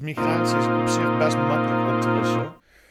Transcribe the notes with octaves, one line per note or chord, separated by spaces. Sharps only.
A#2 C4 D#4 F4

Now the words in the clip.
Migratie is op zich best makkelijk op te lossen.